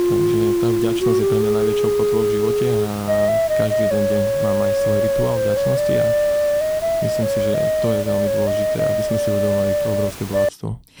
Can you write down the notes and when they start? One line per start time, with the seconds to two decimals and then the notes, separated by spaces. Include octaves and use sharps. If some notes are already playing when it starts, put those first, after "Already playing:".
Already playing: F4
1.00 F#4
1.21 G4
1.41 G#4
3.08 D#5
3.28 E5
3.49 D#5
3.70 D#5
3.91 C#5
5.36 C5
5.57 C#5
5.77 D5
6.61 D#5
6.81 E5
7.02 D#5
7.22 C#5
7.54 D#5
7.85 D5
8.06 D5
8.27 C#5
8.47 D#5
8.78 D#5
9.09 D5
10.34 D5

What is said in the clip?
Takže tá vďačnosť je pre mňa najväčšou kotvou v živote a každý jeden deň mám aj svoj rituál vďačnosti a Myslím si, že to je veľmi dôležité, aby sme si uvedomili to obrovské bohatstvo.